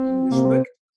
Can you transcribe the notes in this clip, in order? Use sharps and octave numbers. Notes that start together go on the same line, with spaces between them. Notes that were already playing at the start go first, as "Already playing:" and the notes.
Already playing: C4
C3 A#3
C4